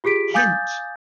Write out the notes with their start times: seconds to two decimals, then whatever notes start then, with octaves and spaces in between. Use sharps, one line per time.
0.04 F4 G4 G#4 B6 D7
0.34 F5 G#5 D6 D#6 G6 A6